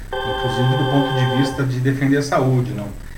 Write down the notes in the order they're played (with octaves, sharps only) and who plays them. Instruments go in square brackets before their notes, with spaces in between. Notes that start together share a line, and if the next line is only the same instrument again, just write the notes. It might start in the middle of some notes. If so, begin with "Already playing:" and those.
[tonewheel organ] G4 C5 A5 G6